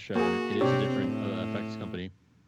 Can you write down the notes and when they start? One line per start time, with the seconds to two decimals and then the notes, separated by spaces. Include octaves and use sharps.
0.16 A#3 F#4 G#4
0.61 C3 C4 D4 G4 C#5
1.05 A2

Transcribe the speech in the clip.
show, and it, it is a different uh, effects company.